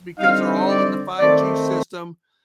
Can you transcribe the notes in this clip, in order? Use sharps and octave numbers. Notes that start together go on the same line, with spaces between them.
D3 G3 C4 D#4 F5
D5
D#3 A3 C4 D5